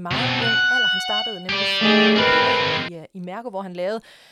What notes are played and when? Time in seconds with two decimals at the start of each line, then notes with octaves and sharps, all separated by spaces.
0.11 B2 C4
0.42 F#5
1.49 G4 D5
1.81 A3 D#4 G#4
2.16 G#2 C4 A#4 B4